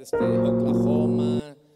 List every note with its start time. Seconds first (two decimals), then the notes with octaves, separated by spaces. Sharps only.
0.13 A#4
0.20 A#2 F#3 A#3 F4 C5
0.68 A#2 F#3 A#3 F4